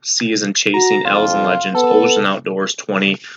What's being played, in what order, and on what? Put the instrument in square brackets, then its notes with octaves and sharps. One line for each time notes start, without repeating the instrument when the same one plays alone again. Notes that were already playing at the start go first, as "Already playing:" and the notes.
[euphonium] F#4 [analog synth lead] A#5
[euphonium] F2 [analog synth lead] F4
[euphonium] B3 [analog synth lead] A4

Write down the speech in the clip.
C is in chasing, L is in legends, O is in outdoors 20.